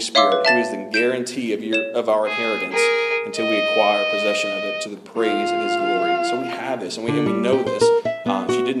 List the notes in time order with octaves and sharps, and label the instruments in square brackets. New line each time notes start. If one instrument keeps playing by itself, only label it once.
[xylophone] C#5 E5 F5 C6 D6 E6
B4
E5 A5 A6 E7
G6 D7 E7
C#5 E7
[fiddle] G#4
G#4 A#4
D#5
[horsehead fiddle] F4 F5
[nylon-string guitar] D3
G3
G4
C5
A#4
E5
B3
F#4